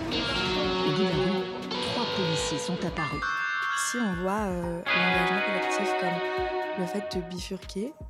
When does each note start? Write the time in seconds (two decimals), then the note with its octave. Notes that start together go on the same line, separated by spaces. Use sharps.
0.13 A#3
0.36 F#3
1.71 A4 B4
2.98 D6 A6 C7
3.22 C#6 E6 F#6 G6
3.70 F6 G6 G#6 F#7
4.86 C#4 D#4 F#4 G#4 B4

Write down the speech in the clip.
Au bout de la rue, trois policiers sont apparus. Si on voit euh, l'engagement collectif comme le fait de bifurquer